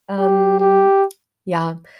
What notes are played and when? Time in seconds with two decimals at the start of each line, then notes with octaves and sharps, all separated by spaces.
0.19 G4
0.60 G4